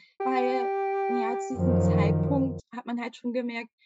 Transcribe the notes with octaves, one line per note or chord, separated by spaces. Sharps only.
G4
F#2 D#3 F3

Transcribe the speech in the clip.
weil ja, zu diesem Zeitpunkt hat man halt schon gemerkt,